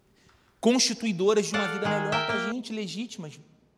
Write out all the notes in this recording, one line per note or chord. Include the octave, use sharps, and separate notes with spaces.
A4 D5 F5 F#5
D#3 G#3 G#4
A#4 E5 G5
A#3 G5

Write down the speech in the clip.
constituidoras de uma vida melhor para a gente, legítimas,